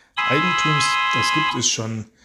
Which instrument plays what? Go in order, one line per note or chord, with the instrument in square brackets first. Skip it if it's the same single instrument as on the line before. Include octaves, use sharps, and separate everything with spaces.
[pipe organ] G#5 B5 C6 D#6 E6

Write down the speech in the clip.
Eigentums. Das gibt es schon